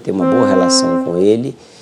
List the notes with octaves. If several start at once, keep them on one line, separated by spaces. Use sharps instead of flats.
C4